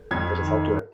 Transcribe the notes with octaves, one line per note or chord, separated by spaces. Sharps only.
F2 G#6
D#3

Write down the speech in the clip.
desde essa altura.